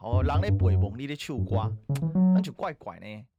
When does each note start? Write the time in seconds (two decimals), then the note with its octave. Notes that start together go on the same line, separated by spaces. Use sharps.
0.13 F#2
0.22 E2
0.35 F#2
0.48 G2
0.61 F#2
1.38 F#2
1.51 G2
1.63 A2
1.89 C#3
2.02 E3
2.15 F#3